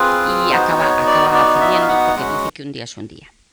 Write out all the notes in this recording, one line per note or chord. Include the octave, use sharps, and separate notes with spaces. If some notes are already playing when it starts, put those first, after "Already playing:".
Already playing: C4 F4 G#4 B4
B3 D#4 F#4 C5
C#5
D5
D5
E5
E5
F5
F#5
G#3 C#4 F#4